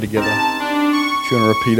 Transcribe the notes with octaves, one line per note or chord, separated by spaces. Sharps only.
A5
D4
C#6
C#6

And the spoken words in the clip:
together. If you want to repeat